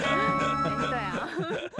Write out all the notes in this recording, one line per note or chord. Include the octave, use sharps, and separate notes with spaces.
D2 C#4 E6